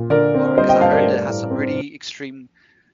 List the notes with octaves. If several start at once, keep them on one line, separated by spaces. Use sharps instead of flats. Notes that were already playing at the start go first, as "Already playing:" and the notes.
Already playing: A#2
D3 A#4 D5
C4
G3 C5 D#5
D#5 G5
G2 F5 A5
A#4 D5
A3
A2
C4